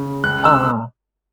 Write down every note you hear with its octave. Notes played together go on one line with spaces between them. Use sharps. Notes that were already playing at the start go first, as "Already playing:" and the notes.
Already playing: C#3
C#2 F#6
E6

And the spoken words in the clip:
อ่า